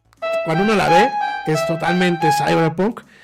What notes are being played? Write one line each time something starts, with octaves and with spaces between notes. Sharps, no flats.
E5
G5
G#5
G5
E5
G5
G#5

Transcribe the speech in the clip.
cuando uno la ve, es totalmente cyberpunk.